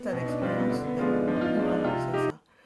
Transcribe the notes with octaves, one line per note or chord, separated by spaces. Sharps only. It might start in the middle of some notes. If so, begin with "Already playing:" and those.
Already playing: B3
B2 C4
D#4
D4
G3 C4 D4 F4
B3
D3 D4
B3
F3 G#3 B3 D4 F4
D#4
F3 D4
D#4
F4
G#3 D4 D#4
D#4
C3 F4
D#4 G4